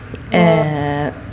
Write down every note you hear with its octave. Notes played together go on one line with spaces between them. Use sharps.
A3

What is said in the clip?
آه